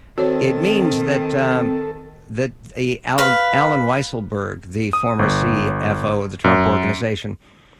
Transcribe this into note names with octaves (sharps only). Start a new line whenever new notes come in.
D#3 C4 F#4 A4 C#5
B4 F5
D#6
G1
F#2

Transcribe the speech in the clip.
It means that um, that the Allen, Allen Weisselberg, the former CFO of the Trump Organization,